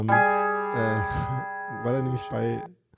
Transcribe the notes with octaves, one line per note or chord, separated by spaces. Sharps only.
G3 G#4